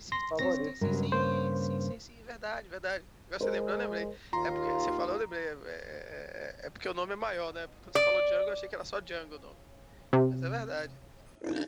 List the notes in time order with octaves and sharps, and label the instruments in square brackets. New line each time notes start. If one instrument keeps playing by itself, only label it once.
[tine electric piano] C6 A#6
[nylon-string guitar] G3 C4 C#5 [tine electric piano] A#6
[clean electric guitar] G2 C#3 [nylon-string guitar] F#3 G#3 A#4
[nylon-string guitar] A#3 B3 C#5 [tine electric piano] C5
[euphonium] G#3 [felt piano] A#4 C5
[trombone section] D#2 F4 [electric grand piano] A#5 C6
[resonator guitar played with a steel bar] D5
[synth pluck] C3